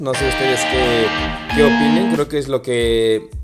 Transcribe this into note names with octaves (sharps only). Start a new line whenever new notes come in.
D#2 G4
E2 A#3 G#5